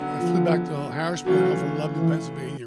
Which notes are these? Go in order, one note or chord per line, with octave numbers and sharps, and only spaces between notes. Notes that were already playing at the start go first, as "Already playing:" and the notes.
Already playing: D3 F#3 B3
F3
E3 F#3 A3 C#4 F4
E3